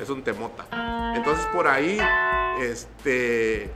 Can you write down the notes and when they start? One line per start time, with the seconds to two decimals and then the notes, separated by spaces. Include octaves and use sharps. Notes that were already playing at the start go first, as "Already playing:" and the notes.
0.73 A#3
1.23 A4
1.99 F#4 E5 A5 C6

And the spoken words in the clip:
Es un temota. Entonces por ahí, este,